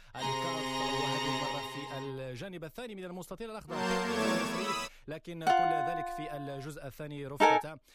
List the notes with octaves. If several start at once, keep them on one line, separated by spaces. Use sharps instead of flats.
C3 G#4 A#5 C6 A#6
F#3 A#3 A#4 A5 C6 G6
E2 A3 C#5 D6 G#6 E7
B5 D#6 E6
F4 F#5
D#4 A4 A#4 G#5